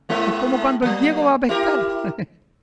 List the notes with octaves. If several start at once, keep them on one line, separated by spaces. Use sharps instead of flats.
A2 G#3 E4
F#3 A#3
E4 G4 A#4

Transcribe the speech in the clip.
Es como cuando el Diego va a pescar